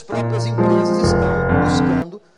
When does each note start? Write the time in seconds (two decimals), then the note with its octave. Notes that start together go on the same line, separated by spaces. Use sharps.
0.12 A#2
0.58 F3 G#3 C4
1.03 F1
1.49 F2 D3